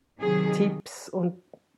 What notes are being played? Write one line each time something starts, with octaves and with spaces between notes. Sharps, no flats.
C3 D#3 F#3 G#4